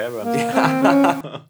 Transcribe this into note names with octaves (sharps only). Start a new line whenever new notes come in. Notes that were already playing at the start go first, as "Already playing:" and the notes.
A#3
C4
C#4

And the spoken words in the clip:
Abrams.